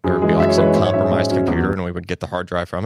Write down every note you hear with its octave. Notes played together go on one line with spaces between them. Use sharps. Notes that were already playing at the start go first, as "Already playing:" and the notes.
F#2 G#4
E3 G#3 G#4
F#2 E5
C#5
E3 G#3 B4 C#5
G#2 E5
C#5
F#3 C#4 E5
G#4
G#2
F#3 C#4
E2 F#4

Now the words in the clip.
There would be like some compromised computer and we would get the hard drive from